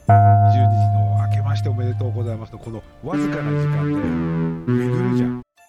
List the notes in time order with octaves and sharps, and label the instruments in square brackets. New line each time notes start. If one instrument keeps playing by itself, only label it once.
[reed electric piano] G#2 F5
[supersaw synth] D3
E2
B2